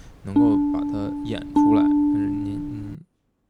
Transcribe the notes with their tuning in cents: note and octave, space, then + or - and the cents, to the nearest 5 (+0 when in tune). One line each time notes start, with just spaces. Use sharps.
D4 -20
D4 +0